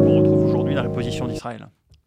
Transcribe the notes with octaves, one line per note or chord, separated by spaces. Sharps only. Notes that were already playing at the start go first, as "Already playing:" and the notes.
Already playing: G#2 D#3 F#3 C#4